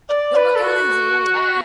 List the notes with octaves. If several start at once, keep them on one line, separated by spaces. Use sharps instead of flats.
D5
B4
A4
F#4